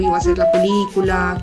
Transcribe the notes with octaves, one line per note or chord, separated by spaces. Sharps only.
G#5
F4
E5
B5
G4
G4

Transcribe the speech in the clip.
iba a ser la película,